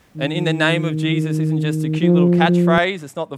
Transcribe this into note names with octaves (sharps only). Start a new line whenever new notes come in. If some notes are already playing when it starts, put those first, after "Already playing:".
D#3
D#3
F3
F3